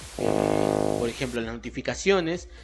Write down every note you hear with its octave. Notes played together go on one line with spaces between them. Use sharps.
G#1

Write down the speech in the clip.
eh, por ejemplo, las notificaciones,